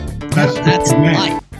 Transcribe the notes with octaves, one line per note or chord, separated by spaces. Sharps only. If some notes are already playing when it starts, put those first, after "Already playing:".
D3
B4
A3 D4
A4
D3 E4
A3